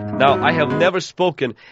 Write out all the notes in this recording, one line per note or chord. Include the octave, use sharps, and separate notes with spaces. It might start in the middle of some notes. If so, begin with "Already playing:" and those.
Already playing: G#2
G#2
F#3
B3
G#3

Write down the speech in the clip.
Now, I have never spoken